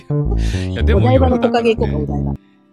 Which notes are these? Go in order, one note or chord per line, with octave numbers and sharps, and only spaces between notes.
D3
A1
F#2
D2
A2
E2
A#3
C#2
C#2